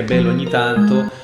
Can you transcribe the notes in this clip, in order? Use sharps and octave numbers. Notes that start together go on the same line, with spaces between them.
F3
A#4
G#3